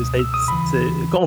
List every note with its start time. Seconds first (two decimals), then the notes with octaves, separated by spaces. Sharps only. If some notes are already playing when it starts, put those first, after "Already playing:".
Already playing: C#2 B2 D#6
0.19 E6
0.34 D#6
0.48 D#2 C#3 E3 B5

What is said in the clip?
ça en